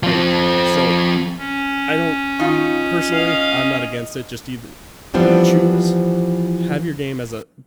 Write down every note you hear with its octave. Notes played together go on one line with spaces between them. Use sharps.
F3 C4
C#4
D#3 D#4 F4
D#5 F5
E3 F3 G3 B3 C4 D4